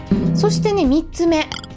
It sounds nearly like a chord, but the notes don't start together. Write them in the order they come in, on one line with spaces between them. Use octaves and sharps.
G3 A3 B3 E3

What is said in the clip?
そしてね、3つ目。